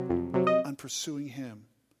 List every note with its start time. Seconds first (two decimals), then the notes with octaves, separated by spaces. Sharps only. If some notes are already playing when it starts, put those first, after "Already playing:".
Already playing: C3 F#3
0.10 F2
0.34 C3 F#3
0.47 D#5